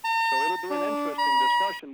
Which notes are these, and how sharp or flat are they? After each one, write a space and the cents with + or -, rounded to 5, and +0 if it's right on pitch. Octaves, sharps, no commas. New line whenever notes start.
A#5 -45
D4 -15
B5 -45